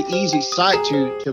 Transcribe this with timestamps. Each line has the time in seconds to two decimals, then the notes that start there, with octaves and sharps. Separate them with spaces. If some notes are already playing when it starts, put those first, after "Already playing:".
Already playing: G4
0.13 C5
0.33 G5
0.52 D#6
0.73 G#4 A#5
0.93 C5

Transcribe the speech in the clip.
easy site to to